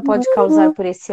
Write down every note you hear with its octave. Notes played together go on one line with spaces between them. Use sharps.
C#4
B3
C5
A#4
D#4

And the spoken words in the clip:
pode causar por esse